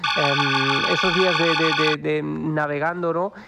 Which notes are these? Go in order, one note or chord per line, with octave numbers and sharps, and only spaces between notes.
G#5 A5 C#6 D6 F#6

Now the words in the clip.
em, esos días de, de- de- de navegando ¿no?